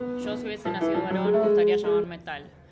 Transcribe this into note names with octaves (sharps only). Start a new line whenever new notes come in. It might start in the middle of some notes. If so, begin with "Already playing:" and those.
Already playing: B3
F3
E3
F3
F#3
G#3
A3
G#3
G#3